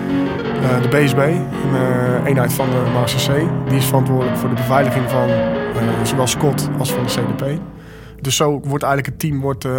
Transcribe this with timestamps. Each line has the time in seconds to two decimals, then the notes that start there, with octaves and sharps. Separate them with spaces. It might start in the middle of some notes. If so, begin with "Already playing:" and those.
Already playing: C#3 F#3 A#3
0.09 C#4
0.26 G4
0.39 A#4
0.44 C#3 F#3 A#3 A4
0.55 A4
0.62 A#4
0.80 A#4
0.98 C#3 F#3 A#3
1.52 C#3 F#3 A#3
2.05 C3 E3 G#3
2.59 C3 E3 G#3 C5
2.86 D5
3.13 C3 E3 G#3
3.67 C3 E3 G#3
4.20 A2 F3 A#3 D#5
4.57 E5
4.74 A2 F3 A#3 D#5
4.92 D5
5.10 C#5
5.28 A2 F3 A#3 C#5
5.55 G#4
5.75 G#4
5.81 A2 F3 A#3 G4
6.35 D3 G3 C4
6.89 D3 G3 C4 B4
7.07 C5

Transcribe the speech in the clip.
Uh, de BSB, een uh, eenheid van de Marseille, die is verantwoordelijk voor de beveiliging van uh, zowel Scott als van de CDP. Dus zo wordt eigenlijk het team wordt,